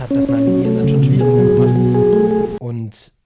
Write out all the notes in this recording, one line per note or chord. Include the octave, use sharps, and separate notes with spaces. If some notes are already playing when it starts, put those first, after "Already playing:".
C#4
C#4
F#3
A3
C#3
B2
G#4
F#3
B2
F#3
G#4
A3
G#4